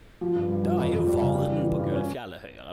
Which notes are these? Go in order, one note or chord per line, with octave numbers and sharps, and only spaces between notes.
F3
G2
G2
F3
F2
F2
G3
C#3
G3
E3
E3
G2
C#4